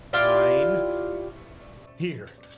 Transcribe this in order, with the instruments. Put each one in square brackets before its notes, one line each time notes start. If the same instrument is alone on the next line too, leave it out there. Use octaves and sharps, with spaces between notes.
[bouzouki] E4 F4 G4 D5